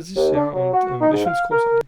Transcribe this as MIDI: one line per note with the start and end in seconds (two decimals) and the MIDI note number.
0.15 0.32 39
0.34 0.47 62
0.53 0.71 54
0.73 0.93 66
0.99 1.09 63
1.13 1.21 44
1.25 1.43 77
1.50 1.78 70